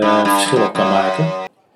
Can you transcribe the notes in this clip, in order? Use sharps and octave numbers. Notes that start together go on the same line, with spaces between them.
G2
G2
G2
F#2
F#2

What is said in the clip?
verschil op kan maken.